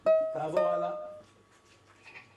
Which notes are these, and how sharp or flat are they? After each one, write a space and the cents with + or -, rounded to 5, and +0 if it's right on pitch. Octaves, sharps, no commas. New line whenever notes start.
D#5 +40
D#5 -35